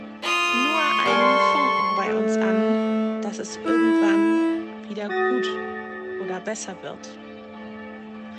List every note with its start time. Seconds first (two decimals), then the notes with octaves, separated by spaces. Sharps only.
0.22 F4 D#6
0.74 C6 C#6
1.06 G3 A4 A#4 G#5
2.05 A3
3.65 E4
5.09 F#4 D#6 A6 A#6